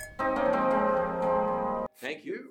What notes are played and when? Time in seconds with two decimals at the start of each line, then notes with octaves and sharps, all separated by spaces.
0.19 C3 C4 D#4
0.36 A#3 C#4
0.46 F3
0.53 G#3 C4
0.71 C3 G#3 C4
0.97 F3
1.22 A#2 G#3 C4
1.48 G3